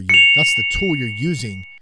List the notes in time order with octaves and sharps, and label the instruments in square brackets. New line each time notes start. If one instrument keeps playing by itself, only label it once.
[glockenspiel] C#7 F7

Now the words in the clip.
you. That's the tool you're using